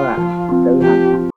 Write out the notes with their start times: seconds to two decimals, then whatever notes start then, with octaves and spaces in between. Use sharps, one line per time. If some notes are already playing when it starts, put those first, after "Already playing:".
Already playing: F4
0.17 F3
0.49 C4 F4
0.82 F3 G4
1.14 F4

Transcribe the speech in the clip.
ràng, tự hành,